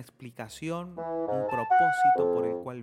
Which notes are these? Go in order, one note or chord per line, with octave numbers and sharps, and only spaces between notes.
E3
G#2
A5
F#5
F2